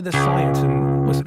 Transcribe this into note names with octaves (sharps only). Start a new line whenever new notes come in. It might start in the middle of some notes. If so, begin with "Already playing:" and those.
C#2